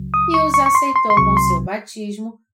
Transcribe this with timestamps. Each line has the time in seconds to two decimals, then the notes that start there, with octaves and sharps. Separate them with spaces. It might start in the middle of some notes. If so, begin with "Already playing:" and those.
Already playing: C#2 C#3 F#3
0.14 D#6
0.34 C#6
0.54 C#6
0.66 C#6
0.75 C6
0.96 C6
1.10 C6
1.17 C2 C3 F#3 C#6
1.37 C6